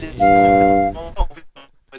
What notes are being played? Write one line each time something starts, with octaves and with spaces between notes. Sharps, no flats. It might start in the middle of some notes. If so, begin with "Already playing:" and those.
G2 F5